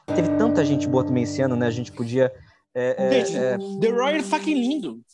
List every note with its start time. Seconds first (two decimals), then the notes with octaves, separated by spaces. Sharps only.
0.08 G2 D3 D4 D#4
2.98 G3 G4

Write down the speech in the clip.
Teve tanta gente boa também esse ano, né? A gente podia. É, é, gente, é... The Roy é fucking lindo.